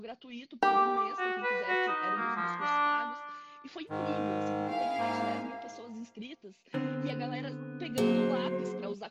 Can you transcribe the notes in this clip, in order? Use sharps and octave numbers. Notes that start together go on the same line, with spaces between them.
G4 D6
F#4
B4
F#4
D#4
A#3
F3
D4
G#2 D#3
E4 G#4 F5
G#2 A#3
D3 B3 C4
F#3 A#3 G#4 C5